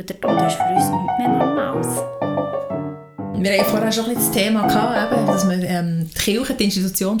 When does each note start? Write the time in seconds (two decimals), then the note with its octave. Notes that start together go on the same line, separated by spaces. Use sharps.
0.24 C#5
0.27 C#2 C#3 E3 D5
0.37 F#5
0.44 E5
0.60 F#5
0.76 G2 D3 G5
0.93 A#5
1.08 F#5
1.25 F#2 C#3 E3 F#5
1.40 D5
1.57 C#5
1.73 E2 B2 A#4
1.97 C#5
2.21 G2 D3 D5
2.37 D5
2.53 C#5
2.70 F#2 D3 E5
3.18 G2 D3
3.59 D5
3.66 C#2 C#3 E3 E5
4.16 D2 C#3 E3
4.63 C#2 C#3 E3 F#5
4.80 E5
4.96 D5
5.12 D2 D3 C#5
5.28 D5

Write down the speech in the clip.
Und der Tod ist für uns nichts mehr Normales. Wir haben vorher schon das Thema gehabt, eben, dass man ähm, die Kirche, die Institution